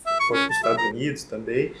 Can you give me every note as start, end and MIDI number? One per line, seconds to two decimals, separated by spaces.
0.07 0.17 76
0.20 0.28 85
0.33 0.45 61
0.51 0.61 81
0.63 0.74 76
0.78 0.88 82